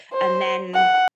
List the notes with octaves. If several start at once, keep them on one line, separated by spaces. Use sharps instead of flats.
C5
F#5